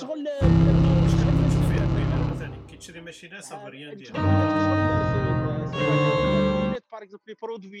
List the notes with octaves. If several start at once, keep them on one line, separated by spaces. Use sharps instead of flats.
G1 C2 E3
G2 D#3 D#4
F1 A#1 D#3
D3 D#3 C5 C#5
D2 G3